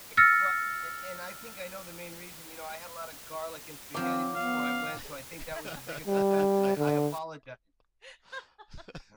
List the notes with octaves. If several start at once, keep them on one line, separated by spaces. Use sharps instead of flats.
E6 F6 A6 A#6 C#7
F3 F#3 C4 D6
B3 F5
G3
D3